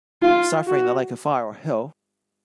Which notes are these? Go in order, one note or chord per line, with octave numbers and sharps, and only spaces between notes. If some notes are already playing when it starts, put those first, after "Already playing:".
F4
F#4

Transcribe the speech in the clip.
suffering the lake of fire or hell,